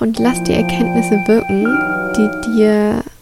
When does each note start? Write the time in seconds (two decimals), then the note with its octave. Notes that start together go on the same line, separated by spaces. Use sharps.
0.16 A#2 F3 E4 G5
1.62 G2 E3 F#3 D#4 F6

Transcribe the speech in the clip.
und lass die Erkenntnisse wirken, die dir,